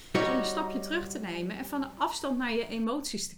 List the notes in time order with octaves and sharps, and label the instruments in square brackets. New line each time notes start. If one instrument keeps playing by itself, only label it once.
[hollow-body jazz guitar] G3 D#4 F#4 C#5